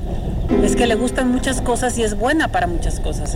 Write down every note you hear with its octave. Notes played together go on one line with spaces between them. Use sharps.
G3 G#3 B3 C4 E4